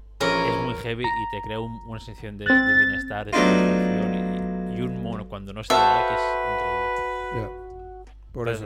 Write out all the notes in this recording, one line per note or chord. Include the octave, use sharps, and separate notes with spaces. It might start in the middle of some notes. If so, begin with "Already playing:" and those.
A#1 E3 F3 C#4 A#4
A#5
C4 F#6 A6
F#3 A3 B3 D4 D#4 F4
F#4 A4 B4 C5 E5 F5